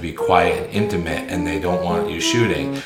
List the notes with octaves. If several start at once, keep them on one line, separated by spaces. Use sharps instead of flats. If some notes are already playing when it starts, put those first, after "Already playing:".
A#4
G#3
C4
D4
C#5
G#3
E4
C#3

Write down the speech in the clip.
be quiet and intimate, and they don't want you shooting.